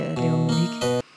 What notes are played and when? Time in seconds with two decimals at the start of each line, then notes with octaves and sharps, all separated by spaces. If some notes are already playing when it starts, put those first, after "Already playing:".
Already playing: E5
0.17 B2
0.49 A#3 D#4
0.81 B2 B4 D#5